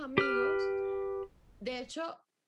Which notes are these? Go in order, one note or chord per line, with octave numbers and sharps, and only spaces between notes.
G4 B4 F6